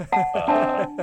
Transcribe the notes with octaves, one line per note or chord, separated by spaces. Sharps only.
F#5 A5
C4 D4 A5